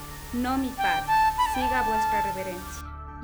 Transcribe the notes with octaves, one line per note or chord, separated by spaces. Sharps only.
G5
A5
B5
A5
G5
A5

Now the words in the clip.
No mi padre, siga vuestra reverencia.